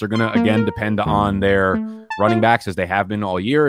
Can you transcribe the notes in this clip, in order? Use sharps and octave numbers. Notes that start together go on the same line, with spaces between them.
C6
A#3
A#4
D#2
A3
A5
F4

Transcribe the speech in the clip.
They're going to, again, depend on their running backs as they have been all year.